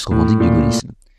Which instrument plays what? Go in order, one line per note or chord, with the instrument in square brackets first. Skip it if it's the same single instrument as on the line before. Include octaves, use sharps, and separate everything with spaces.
[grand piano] A2
A#2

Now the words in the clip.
se revendique du gaullisme.